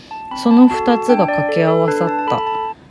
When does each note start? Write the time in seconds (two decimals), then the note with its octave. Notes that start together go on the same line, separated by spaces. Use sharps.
0.11 A5
0.31 C4 B5
0.51 A5
0.70 F#4 A4 A5
0.90 A5
1.09 D4 G5
1.28 D5
1.49 A4
1.68 A4
1.88 D4 B4
2.07 A5
2.19 A5
2.27 A4 B5
2.46 A5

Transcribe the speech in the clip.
その2つが掛け合わさった